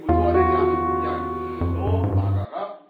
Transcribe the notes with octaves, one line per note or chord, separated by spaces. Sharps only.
E2 F4
F#4
F#4
F2
F#2
G#2
G2